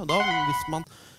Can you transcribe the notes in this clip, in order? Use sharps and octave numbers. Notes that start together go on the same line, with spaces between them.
C6
F#5
B5